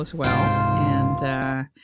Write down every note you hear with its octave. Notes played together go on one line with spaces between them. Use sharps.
C#2 G#2 C3 F4 C5 G5